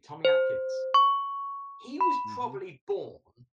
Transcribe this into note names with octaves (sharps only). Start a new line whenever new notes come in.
C5
C#6
B5